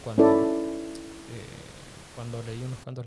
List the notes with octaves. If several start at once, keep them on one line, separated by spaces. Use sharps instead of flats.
C#4 D#4 E4 A4 D5